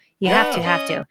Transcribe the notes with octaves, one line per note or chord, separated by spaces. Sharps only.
B4 F#5
C#4 D#5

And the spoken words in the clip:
You have to have to.